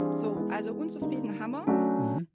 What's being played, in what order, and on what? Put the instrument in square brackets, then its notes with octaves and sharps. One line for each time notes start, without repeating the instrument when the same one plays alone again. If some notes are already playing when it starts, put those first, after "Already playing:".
Already playing: [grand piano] E3 G3 C4 F4 G#4 [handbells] D4
[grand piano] G#3 B3 E4
D3 G3 A#3 D#4
[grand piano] F#3 A3 D4 F#4 [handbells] C#4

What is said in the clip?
So, also unzufrieden Hammer. Mhm.